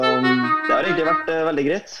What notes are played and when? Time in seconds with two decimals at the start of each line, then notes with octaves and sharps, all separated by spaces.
0.02 A4
0.23 F#4
0.43 D#4
0.63 D#4
0.84 F4
1.04 D#4